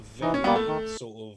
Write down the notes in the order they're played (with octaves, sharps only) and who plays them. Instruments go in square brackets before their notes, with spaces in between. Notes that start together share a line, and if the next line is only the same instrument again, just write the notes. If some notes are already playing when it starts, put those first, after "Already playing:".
[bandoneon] E3 [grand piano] D#4
[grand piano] C#4
[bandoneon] G3 A#3 [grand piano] B3
[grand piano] A3
[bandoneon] D#3